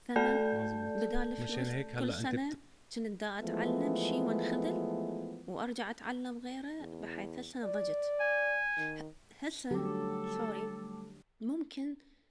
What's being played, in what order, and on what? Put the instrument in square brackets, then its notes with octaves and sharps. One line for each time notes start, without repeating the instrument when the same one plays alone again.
[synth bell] A3 A4 D5 A5 G6
[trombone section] E3 F3 G#3 A3 B3
[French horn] E2
D5
[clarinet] G#5
[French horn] D#3
[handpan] D3 F#3 G4 [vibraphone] G3 A3 D6 [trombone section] A4